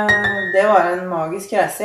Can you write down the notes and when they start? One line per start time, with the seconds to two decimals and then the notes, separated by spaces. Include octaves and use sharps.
0.09 A#6
0.24 A6